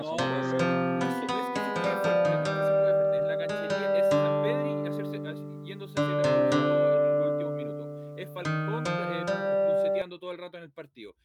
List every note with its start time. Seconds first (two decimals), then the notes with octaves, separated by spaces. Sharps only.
0.18 C3
0.59 F3
1.01 B3
1.28 B3
1.55 G#3
1.76 F3
1.84 G3
2.04 F3
2.25 D#3
2.45 G3
3.49 G#3
3.70 G3
4.11 D3
5.97 D3
6.24 C3
6.52 D3
8.45 D#3
8.85 F3
9.27 G3